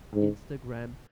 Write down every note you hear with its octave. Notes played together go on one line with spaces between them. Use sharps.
G#2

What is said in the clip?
Instagram